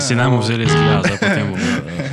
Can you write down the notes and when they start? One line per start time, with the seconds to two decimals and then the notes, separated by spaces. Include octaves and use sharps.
0.09 B2
0.65 D#2 G#4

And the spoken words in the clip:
si najmo vzeli izgled, zdaj potem bomo